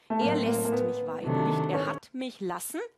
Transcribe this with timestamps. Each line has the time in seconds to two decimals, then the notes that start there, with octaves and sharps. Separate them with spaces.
0.10 A3
0.21 A2 F#3 A3 A#3 C4 D#4
0.46 A#3
0.65 A#3
0.72 B3
1.22 C3 D#3 F#3 A3 D4
1.73 C#4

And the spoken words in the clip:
er lässt mich weiden. Nicht er hat mich lassen,